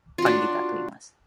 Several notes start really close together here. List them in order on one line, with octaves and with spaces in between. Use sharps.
F4 F#4 D4